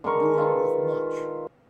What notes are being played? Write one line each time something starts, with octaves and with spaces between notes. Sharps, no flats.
D3 G#3 A#4 C#6
D#3 F4 A4 B4